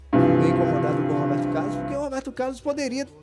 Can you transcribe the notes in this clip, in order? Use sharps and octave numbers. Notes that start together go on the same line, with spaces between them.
G2 C3 E3 F3